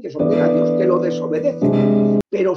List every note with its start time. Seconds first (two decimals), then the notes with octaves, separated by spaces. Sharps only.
0.19 E3 B3 D4 A4 D5
1.61 C3 G#3 D4